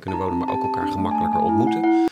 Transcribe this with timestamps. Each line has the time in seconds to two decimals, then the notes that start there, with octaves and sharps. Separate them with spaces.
0.08 A5
0.13 D#4 A#5
0.30 C4
0.48 G4 A5
0.64 C4 A5
0.81 D4 A5
0.98 A3
1.11 G#5
1.15 A3 A5
1.32 A3 G#5
1.49 E4
1.66 E4 F#5
1.84 E4 F#5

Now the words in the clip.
kunnen wonen, maar ook elkaar gemakkelijker ontmoeten.